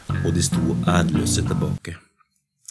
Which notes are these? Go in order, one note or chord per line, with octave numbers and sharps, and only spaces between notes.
F#1 F2
D#1 F3
E3 F#3 A3
F2 A#2 A#3 D4
F#1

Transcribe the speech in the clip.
og de sto ærløse tilbake.